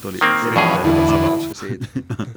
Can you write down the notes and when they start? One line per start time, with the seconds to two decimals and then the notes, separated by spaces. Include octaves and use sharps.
0.21 D#3 A#3 C4
0.56 G2 B2 E3 F3 C#4 G#4
0.84 E2 D3 E4